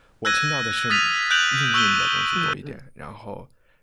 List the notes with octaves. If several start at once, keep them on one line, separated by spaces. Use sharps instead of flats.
E6 F#6 G#6 A#6 D#7
D#6 F6 A6 B6 D#7 F7
F#6 G6 D7 F7 F#7
C#6 E6 G6 D#7 F#7 G7